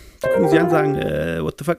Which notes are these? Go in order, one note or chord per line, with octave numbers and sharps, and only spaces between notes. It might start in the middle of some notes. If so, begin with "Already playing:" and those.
C5
A#4
G4
E4
F4
G4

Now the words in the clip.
sie gucken sich an, sagen, äh, what the fuck?